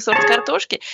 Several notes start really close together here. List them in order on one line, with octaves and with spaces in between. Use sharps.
A5 C#5 G#4